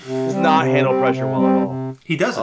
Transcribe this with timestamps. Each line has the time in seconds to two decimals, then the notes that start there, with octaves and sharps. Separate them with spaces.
0.04 C3
0.29 G3 C4
0.57 C3
0.84 G3 C4
1.10 C3
1.36 G3 C4
1.63 C3